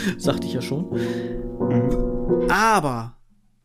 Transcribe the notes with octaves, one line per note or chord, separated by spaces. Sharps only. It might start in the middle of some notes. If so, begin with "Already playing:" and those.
Already playing: F#2 F3 A#3
F#2 F3 A#3
A#2 F#3 B3 F4
A#2 F#3 B3 F4
F3 B3 F#4 A#4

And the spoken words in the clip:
Sagte ich ja schon. Mhm. Aber